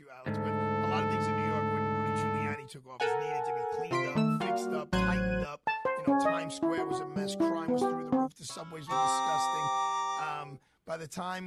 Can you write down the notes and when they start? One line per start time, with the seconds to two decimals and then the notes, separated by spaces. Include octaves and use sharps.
0.26 D2 G#2 A4
3.00 A4 A#4 F#5 G#5
3.91 C3 F4 C6 B6 D7
4.15 D#3 A3 E6
4.40 G3 A#3 F4 F#4 F5
4.92 A1 F#3 C5 F#6 G#6 D#7
5.67 A5
5.85 C5
6.07 C#4
6.25 D#5
6.63 E4
6.78 F#4
6.91 F#4
7.16 G3
7.40 E4
7.68 B3
7.81 G4
8.12 C4
8.50 C#4 E4
8.89 E3 C4 G4 A#5 D6